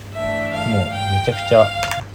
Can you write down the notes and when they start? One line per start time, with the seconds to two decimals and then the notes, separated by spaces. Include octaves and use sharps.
0.15 E3 A3 D4 E5
0.54 F5
0.94 G5
1.34 F5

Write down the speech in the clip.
もうめちゃくちゃ